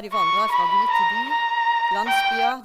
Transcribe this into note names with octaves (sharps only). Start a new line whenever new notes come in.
C#6
B5
A#5
A#5
G5